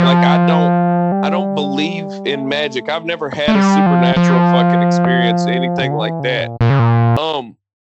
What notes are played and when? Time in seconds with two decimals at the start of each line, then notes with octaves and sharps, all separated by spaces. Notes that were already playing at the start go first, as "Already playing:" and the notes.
Already playing: F3
1.12 G3
2.34 A3
3.48 A3
3.55 G3
3.86 F3
4.16 F3
5.82 C#3
5.91 D3
6.00 E3
6.20 C#3
6.40 A#2
6.61 A#2
6.70 C#3
6.79 A#2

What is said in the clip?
Like I don't I don't believe in magic. I've never had a supernatural fucking experience, anything like that. Um